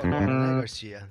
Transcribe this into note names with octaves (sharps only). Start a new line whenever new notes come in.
F2
D3
G2
C3